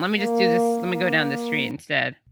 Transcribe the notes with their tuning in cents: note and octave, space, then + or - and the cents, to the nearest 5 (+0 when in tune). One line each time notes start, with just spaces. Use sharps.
A#3 +0
A#3 +20